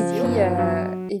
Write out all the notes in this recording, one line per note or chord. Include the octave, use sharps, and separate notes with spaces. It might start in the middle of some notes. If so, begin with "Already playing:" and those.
Already playing: C#3 F3
G1
F#3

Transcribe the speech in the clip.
Et puis, euh, et